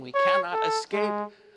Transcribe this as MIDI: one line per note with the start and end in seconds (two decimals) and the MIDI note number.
0.15 0.40 73
0.53 0.79 69
0.94 1.24 56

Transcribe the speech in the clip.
We cannot escape